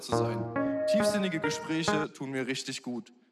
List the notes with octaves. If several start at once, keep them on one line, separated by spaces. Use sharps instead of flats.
A#2 D#4
E4
C#4 D#5
G#3
A#4
G#3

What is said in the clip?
zu sein. Tiefsinnige Gespräche tun mir richtig gut.